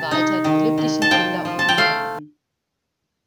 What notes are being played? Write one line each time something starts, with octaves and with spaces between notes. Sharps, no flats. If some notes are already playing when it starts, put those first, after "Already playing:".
Already playing: C3 A5
D#4
D#3
D#3
A5
F3 G5
F3
A5
G5
A3 F5